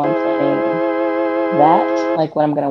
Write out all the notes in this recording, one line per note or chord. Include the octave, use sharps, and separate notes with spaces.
E4 G#4 C5